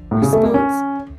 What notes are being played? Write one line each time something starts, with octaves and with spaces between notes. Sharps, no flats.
A2
C#3
A3
A#3
C#4